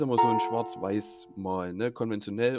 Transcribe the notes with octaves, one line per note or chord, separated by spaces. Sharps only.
F4 A4 F#5 A#5